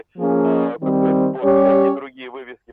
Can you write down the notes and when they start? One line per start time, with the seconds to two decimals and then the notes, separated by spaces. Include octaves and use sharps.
0.17 F3 A#3 C#4 G#4
0.80 D#3 G3 C4
1.43 G3 C#4 G4 C#5